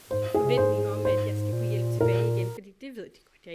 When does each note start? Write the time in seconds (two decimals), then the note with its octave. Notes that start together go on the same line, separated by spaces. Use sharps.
0.10 G#2 C5
0.34 G#4
0.42 C3
0.57 G#2 C5
1.05 C5
1.52 A#2
2.00 A#2 A#4